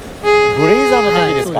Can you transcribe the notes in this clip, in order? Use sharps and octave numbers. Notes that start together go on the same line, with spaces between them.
G#4
G#4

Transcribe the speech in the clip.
ーブレイザーの時ですか？